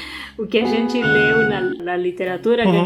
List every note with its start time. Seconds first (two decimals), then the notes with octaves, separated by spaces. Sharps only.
0.61 B3 F#4 G#4
1.02 D#1 C#3 F#5 F7